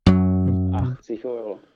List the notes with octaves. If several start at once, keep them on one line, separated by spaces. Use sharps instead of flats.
F#2 F#3